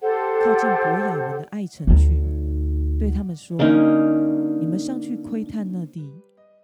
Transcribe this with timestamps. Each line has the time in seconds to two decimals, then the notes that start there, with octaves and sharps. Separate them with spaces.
0.01 G4 A4 C5 F#5
1.87 D2 D#4
3.59 D3 A#3 C#4 D#4